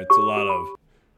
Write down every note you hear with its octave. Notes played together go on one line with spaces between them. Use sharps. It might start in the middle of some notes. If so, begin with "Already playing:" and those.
Already playing: C#5
G4 C#6
G4
B5